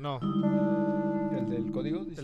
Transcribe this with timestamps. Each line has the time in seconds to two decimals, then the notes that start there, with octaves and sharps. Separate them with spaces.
0.22 D3 G3 G#3 D#4 E4
0.43 D4